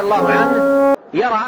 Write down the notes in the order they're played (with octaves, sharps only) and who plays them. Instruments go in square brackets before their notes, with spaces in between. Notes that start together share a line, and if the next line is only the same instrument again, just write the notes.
[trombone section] F2 C#3 F3 C#4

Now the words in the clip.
الله عنه يرى